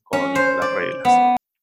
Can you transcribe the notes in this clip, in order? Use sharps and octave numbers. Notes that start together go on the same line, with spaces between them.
C#4
C5
D5
B3